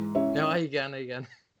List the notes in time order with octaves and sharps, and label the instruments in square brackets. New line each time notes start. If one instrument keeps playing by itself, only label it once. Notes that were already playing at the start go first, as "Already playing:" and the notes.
Already playing: [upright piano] G#2 E3 G#3
C#4 E4